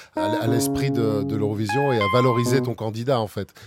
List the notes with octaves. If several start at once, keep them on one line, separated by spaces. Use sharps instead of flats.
D#4
C#3
G#5
C6
B2